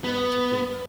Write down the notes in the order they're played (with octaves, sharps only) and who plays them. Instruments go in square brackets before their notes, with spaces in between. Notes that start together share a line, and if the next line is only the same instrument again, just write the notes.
[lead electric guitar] B3